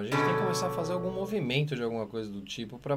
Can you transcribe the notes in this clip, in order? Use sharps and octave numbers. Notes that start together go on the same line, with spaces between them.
B2 D3 F#3 C#4 G#4 A4